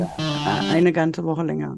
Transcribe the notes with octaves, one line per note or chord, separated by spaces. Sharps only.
D#3
D3
G3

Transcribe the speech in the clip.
Hm. Eine ganze Woche länger.